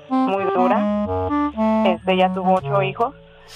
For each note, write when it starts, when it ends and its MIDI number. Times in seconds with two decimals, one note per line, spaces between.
0.11 0.26 60
0.36 0.54 67
0.57 0.72 59
0.74 1.02 56
1.07 1.28 42
1.29 1.47 62
1.56 1.91 57
2.04 2.37 54
2.43 2.53 54
2.59 2.90 49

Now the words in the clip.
muy dura. Este, ella tuvo ocho hijos.